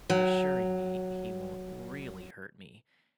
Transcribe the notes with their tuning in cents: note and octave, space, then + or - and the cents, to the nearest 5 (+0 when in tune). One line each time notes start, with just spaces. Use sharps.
F#3 +0 G5 -45